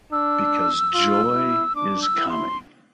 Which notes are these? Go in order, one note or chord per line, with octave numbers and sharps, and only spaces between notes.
D4 E6
F4
E4
D4 D6
E6
E4
C6